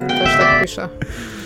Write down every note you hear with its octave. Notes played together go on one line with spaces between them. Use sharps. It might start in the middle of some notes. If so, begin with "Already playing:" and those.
Already playing: C#3 F#3 B3
G5
E5
D5